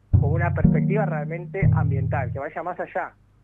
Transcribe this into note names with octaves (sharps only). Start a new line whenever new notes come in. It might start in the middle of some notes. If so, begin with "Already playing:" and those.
F#2 B2 D3 E3
D#3 F#3 A#3
F#2 A#2 D#3